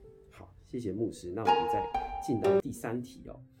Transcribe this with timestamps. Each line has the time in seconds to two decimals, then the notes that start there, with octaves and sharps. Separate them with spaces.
1.45 A#4 G#5 A#5
1.94 G5
2.44 G3